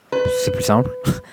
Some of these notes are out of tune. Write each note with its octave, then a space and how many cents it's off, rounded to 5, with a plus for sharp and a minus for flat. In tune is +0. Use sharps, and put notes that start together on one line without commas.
B4 +30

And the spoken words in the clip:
C'est plus simple.